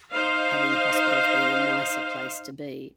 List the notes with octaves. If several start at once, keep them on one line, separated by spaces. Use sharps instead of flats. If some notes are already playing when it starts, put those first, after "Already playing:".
D#4 C5 F5